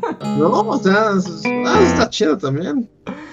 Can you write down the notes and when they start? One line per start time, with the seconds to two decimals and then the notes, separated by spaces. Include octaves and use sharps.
0.21 C#2 G#4
1.45 B3 D7
1.73 F2 E4